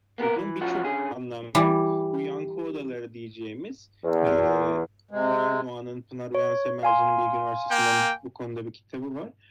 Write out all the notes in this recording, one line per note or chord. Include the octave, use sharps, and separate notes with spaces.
A#3 B3 A4 A#4
E3
F3 C#4 F4 F#4
D3 C#4 G#4
E3 G3
E2
C3 G#3
C#5
F5 G#5 C6
A#3 G5